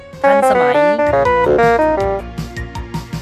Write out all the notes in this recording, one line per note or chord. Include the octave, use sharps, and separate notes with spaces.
C#4
C4
B3
D4
D4
C#3
B4
D2
A#3
D#4
G3